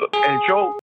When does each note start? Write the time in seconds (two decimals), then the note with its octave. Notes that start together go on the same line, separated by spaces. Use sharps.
0.13 G#4